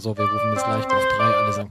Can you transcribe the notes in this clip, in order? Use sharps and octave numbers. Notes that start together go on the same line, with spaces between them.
D5
C4
C5
D5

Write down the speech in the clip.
so, wir rufen jetzt gleich auf drei alle St.